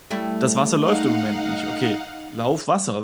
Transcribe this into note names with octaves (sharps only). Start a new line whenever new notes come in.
G3 A3 E4
D#4 F5 F#5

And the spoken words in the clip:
Das Wasser läuft im Moment nicht. Okay, lauf Wasser.